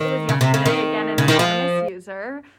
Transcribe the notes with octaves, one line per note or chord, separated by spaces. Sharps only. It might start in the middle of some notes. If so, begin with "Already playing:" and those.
Already playing: D#3
C#3
C3
C#3
D#3
C#3
D#3
F3